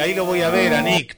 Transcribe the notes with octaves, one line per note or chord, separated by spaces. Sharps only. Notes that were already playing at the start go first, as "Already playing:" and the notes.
Already playing: E3
B3
A2
A#3
E3 A3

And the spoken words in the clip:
ahí lo voy a ver a Nick,